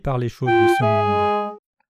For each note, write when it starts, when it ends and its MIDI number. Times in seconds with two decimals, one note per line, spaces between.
0.47 0.72 65
0.47 0.80 79
0.82 1.54 68
0.82 1.00 76
1.06 1.48 56